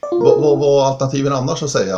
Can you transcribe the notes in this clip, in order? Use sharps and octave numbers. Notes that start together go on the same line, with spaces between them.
D5
F4
A#4
G#4
E4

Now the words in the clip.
Vad, vad var alternativen annars att säga?